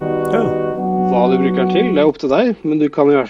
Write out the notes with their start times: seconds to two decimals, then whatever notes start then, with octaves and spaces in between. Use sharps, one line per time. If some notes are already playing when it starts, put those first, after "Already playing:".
Already playing: D#3 G3 B3 D#4 F#4
0.72 F#3 B3 D4 F#4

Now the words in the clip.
Ja. Hva du bruker den til, det er opp til deg, men du kan i hvert